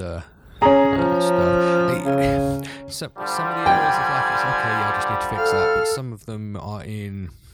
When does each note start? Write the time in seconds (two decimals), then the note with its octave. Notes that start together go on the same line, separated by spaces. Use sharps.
0.62 C#4 G#4 A#5
0.97 F3
2.05 C#3
3.18 D3 F3 G3
3.66 G5 G#5
5.37 A4 F5